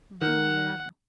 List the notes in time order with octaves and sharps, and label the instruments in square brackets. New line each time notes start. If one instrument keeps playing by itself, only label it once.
[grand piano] D#3 [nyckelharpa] F#5